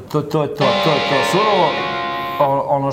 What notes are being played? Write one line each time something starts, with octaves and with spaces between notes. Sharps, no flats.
G3 C#4 F4
A#4 D5
F#4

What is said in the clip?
to, to je to, to je to. Surovo, ono